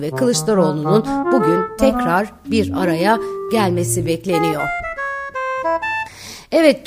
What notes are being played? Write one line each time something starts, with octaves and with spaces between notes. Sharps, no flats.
C3
D#3
F#3
D#3
C#4
F4
A4
A3
B3
F#2
E4
G4
A#2
G#4
F5
E5
C#5
C5
E4
A5